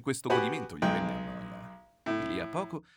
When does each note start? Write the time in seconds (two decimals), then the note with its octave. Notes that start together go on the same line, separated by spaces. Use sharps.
0.30 B3 F#4 G4 G#5 B5
0.82 B1 G#3 G5
2.06 A2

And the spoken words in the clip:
questo godimento gli venne a noia. Di lì a poco